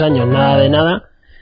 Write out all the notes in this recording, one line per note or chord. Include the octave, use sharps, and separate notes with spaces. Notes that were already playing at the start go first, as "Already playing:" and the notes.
G2 B4
C#5
D3 A3 C#5
F#5
G2 D5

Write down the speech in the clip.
años, nada de nada.